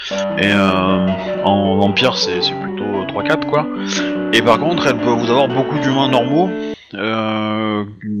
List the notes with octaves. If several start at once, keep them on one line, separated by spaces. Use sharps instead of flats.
G2 D5
E3
G3
E3
F#2 D5
F#3 E5
E5
F#3 D5
D5
F#2 C#5
F#2 A4
F#2 G4
B4
F#2 C#5
B4
F#2 A4
F#4
C#3 G4
G3
F#4
B3
E4
C#3
E4
C#3 D4
C#3
B3
G3
F#3 D4
F#3
A2
F#3
A2 D4
A2
D4
F#3
E4
A2
A3 F#4
B2
D4
B2 E4
D4
A3
A3
A3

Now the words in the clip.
Et en vampire, c'est c'est plutôt 3-4 quoi. Et par contre, elle peut vous avoir beaucoup d'humains normaux, euh,